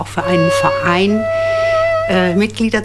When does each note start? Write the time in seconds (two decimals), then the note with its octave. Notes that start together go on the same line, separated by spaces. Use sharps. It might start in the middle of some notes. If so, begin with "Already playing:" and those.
0.22 C#5
1.13 E5